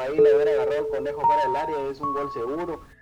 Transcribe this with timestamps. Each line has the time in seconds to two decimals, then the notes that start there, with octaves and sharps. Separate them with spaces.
0.18 A4
1.24 A#5
2.03 C#6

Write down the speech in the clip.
ahí le hubiera agarrado el conejo fuera del área, es un gol seguro